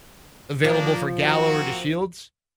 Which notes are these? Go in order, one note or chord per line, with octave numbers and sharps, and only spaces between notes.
F3 A#3 D4
A#3 C4 F#4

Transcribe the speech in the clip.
available for Gallo or DeShields.